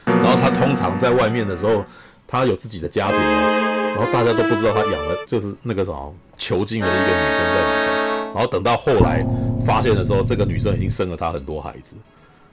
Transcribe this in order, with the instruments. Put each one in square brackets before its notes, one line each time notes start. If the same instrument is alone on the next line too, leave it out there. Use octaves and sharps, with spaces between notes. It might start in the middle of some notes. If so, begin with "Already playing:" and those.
[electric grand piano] B2 F3 F#3 A#3 B3
[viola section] A3 D#4 G#4 C5
F4
E4
A4 D5
[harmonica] A3 C#4 D#4
[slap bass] D1 G1 A#2 C4